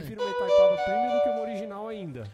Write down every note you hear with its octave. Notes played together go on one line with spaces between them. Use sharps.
B4
D5
F#5
D5